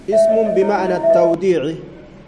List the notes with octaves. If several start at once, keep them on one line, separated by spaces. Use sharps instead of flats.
C#5 E5
C#5 D#5
C#5 D#5
E4 C#5
E4
D#5
E4
E5
B4 D#5